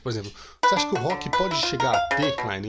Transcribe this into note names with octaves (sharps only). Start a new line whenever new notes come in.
B4
D4
F#4
D3
B4
E4
F4
A#4
F5
C#3
C#5
B2